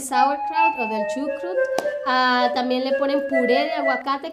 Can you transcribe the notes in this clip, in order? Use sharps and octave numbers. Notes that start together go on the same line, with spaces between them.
G#5
A5
D#5
C#5
C5
D5
D5
C#5
C#5
E5
F5
E5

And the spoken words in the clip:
sauerkraut o del chucrut, ah, también le ponen puré de aguacate,